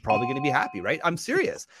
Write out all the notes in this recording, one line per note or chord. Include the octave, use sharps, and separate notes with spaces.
F#5